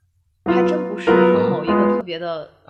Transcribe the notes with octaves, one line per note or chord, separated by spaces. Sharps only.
F#3 B3 F4
F#3 B3 F4 A#4
G#3 B3 F4